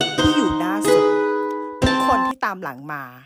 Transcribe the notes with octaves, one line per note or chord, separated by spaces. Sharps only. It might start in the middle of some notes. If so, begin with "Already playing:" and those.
F#5
D#4 C5 C6
G#4 B4
C4 A5